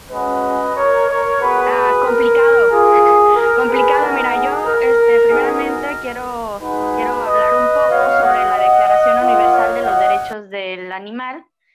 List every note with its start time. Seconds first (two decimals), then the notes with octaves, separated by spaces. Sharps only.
0.11 G#3 C#4 F#4 B4 D#5
0.76 A#4 C#5
1.08 A#4 C#5
1.41 B3 F#4 G#4 B4
2.06 A#4
2.71 A#3 F4 G#4
3.36 A#4
3.68 G#4 B4
4.01 B3 D#4 F#4 A#4
4.34 G#4
4.66 A#4
5.31 B3 D#4 F#4 G#4
5.63 A#4
6.60 G#3 D#4 F#4 G#4 B4
7.25 B4 D#5
7.90 B3 F#4 C#5 F5
8.23 D#5 F#5
8.55 D#5 F#5
8.88 D#5 F#5
9.20 A#3 F4 D#5 F#5
9.52 C#5 F5
9.85 D#5 F#5